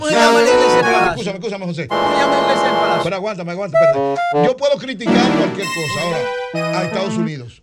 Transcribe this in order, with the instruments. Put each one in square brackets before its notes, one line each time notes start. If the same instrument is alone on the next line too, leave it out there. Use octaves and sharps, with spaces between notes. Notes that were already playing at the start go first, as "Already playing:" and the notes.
[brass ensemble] A#3
B3 D#4 F#4 A4 B4
A#2 F#4 G#5
[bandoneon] A#2 E3 G#3 A3 C6
E5
C#3
F5
D3
[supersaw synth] D#3 F#3 G3 A#3 D4 E4
C6 A#6 E7
B4 G5
E3 D#5 D#7
A3